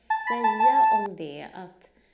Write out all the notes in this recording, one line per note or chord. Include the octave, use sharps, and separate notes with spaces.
A5
B5
A5
A5